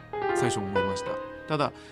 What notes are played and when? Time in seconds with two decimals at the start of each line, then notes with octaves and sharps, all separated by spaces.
0.13 G#4
0.22 G4
0.29 F4
0.37 G4
0.76 B4
1.06 C5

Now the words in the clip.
最初思いました。ただ、